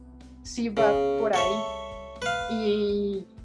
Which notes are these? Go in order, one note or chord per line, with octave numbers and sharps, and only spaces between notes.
C#3
A4 C#5 E5
B4 F5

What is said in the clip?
sí va por ahí. Y,